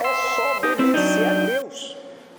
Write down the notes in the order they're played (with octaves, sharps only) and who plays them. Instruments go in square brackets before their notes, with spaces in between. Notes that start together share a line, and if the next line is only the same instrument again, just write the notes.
[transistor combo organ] E5 C6
D#4 G4
[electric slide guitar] C4 [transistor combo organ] E4
[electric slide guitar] F#3 D4 D#4 [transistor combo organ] G5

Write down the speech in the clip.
É só obedecer a Deus.